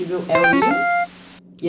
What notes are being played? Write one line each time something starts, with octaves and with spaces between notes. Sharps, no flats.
C5
G5
C#4
A4
F5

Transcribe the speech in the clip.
Evil é o Leon e